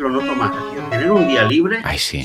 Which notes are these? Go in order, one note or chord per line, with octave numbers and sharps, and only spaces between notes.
C#4
G#3
D3
E5
F#4